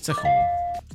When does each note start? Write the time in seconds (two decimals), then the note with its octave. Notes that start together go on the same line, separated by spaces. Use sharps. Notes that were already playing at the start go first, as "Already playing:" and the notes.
0.10 D6
0.18 D#5
0.25 F5